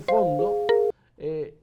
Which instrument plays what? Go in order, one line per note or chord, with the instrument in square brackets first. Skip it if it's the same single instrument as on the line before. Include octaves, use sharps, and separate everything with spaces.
[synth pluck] C5 [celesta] F5
[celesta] G#4
[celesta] G#4 [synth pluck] A#4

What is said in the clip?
fondo eh,